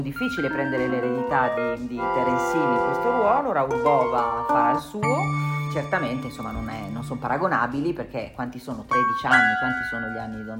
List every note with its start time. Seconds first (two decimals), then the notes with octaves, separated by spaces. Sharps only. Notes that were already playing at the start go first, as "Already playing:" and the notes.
0.16 F6
0.37 G6
0.51 D#4
0.65 G6
0.77 F#4
0.90 A#3
1.03 B4
1.18 A#5
1.31 D6
1.44 D#5
1.57 A#4
1.97 F3 G4 B4 F5
3.71 A#4
3.86 C6
4.01 C#6
4.18 D5
4.49 D4
5.03 D3 D6 C#7
8.91 C#6 G6
9.31 F#5 F6 F#6 G#6 B6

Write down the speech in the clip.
difficile prendere l'eredità di, di Terence Hill in questo ruolo. Raul Bova farà il suo. Certamente, insomma, non, è- non sono paragonabili perché quanti sono 13 anni? Quanti sono gli anni di Don